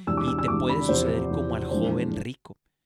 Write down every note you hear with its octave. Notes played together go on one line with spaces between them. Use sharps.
E2 C3 E3 G#3 D4 E6
D6
E6
E6
E2 C3 E3 G#3 D4 D6
B5
E2 C3 F3 C5
E2 C3 F3
F2 E3 G#3 D4 C5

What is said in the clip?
Y te puede suceder como al joven rico,